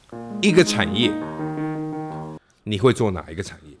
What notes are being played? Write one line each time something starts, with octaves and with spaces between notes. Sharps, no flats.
A#2
G#3
D#4
G#3
A#2
D#4
D#2
D#3
D#3
D#3
D#3
D#2